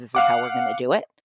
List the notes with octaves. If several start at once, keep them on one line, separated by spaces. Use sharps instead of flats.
F5 F#5 D6